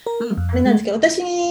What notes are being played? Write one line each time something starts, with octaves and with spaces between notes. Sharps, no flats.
A#4
F2
G#3